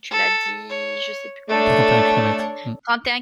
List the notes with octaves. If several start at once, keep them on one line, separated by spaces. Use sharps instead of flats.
A4
C#5
A3 D4 A4 C#5